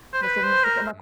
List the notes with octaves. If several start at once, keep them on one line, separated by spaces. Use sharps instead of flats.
C5
B4
C5
A#4